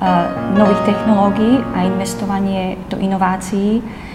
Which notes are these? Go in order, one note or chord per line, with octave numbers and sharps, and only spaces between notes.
C#4 D#5
A#2
C#5
F#3 D#5
A#2
C#4
A#2
A#3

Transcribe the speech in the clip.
nových technológií a investovanie do inovácií.